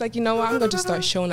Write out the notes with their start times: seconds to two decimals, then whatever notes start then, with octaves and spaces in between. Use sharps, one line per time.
0.36 A4
0.48 A#4
0.60 A4
0.72 F#4
0.84 F#4